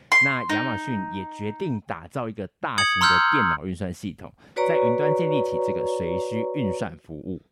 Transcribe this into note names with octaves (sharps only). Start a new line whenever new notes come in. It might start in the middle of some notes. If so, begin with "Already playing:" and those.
C6
D#4
D#6 G#6 C#7 F#7
A#5 C6 E6 F6 G6
F#4 B4 C#5 D5 A#5 C#6